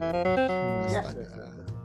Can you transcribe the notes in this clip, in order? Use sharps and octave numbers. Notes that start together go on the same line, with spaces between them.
E3
F3
F#3
C4
F#3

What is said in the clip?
kan. Hmm. Yes, yes, yes.